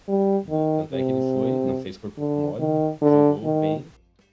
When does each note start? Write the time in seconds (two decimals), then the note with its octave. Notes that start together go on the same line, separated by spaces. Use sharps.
0.08 G3
0.50 D#3
0.93 C3
2.18 D3
2.60 D#3
3.02 D3
3.44 D#3